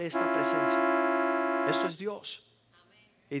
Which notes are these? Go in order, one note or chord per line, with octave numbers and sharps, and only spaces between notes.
C#4 E4 F4